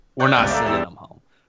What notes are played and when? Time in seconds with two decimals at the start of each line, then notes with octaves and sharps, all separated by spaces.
0.20 D5 C#6 F#6 G6
0.37 G1 C#2 C3 G6 A6
0.48 A4 D5 E5 F5 A#5 D6
0.65 E2 G4 D5 E6 A6 E7